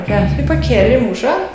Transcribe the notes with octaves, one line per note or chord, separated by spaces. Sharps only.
F#1 C#2 D3 E3
C2 A#2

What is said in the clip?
ikke. Vi parkerer i Mosjøen,